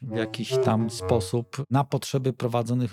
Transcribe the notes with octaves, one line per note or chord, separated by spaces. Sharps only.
A2
C3
B2
A#2
F#2